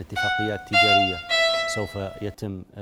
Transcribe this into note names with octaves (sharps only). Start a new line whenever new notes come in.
F#5
F5
E5